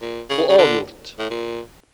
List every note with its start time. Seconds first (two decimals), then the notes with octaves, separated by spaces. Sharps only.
0.01 A#2
0.30 C#3
0.49 C#3
0.58 D3
1.19 A2
1.30 A#2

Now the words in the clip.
og avgjort.